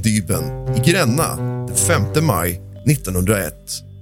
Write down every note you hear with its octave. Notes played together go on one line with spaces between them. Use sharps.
C3
C3
B2
B2
G2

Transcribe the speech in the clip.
Dyben i Gränna den 5 maj 1901.